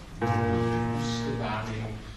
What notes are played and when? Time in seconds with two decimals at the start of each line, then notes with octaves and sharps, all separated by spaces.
0.22 A#2